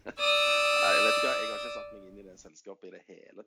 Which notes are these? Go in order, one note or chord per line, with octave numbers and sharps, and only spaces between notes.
D5 D#6 E6